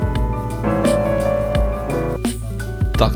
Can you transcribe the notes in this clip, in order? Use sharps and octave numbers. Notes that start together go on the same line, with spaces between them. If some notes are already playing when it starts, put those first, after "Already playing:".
Already playing: B2 G#3 D4 A4 B4
G#1 G#2 E3 C#5
D5
C#5
D5
D5
C#3 E3 B3